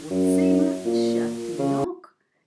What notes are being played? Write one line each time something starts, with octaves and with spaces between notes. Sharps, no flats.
F#2
A#2
C#3